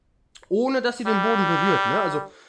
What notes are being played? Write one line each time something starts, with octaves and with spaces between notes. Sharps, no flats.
G3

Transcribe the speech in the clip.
Ohne dass ihr den Boden berührt, ne? Also